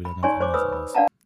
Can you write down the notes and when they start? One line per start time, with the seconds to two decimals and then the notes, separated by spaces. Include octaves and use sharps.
0.05 B5
0.23 D#4 C#5 D5 G#5 C6 C#6
0.40 C5 C#5 C#6 D6
0.54 B4 C#5 B5 D#6 E6
0.72 B5
0.95 D4 D5 F5 F#5 A5 A#5